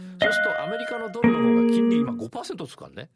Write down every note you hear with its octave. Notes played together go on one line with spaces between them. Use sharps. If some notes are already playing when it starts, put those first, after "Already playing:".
D#5 F5 F#6
A#3 G#4